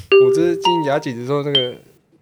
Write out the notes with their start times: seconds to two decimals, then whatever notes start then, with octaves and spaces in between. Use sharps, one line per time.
0.12 G4
0.65 A#5
1.55 G7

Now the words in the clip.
我这进雅姐的时候，那个